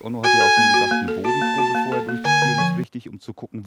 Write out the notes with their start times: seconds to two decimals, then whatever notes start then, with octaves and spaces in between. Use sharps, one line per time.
0.24 F#4 G#5
0.41 A4
0.57 A#3
0.74 F#4
0.91 A#3
1.08 A4
1.25 F#4 A5
1.42 A#3
1.58 F#4
1.75 A#3
1.92 A4
2.09 A#3
2.25 D3 G#5
2.42 D3
2.58 F3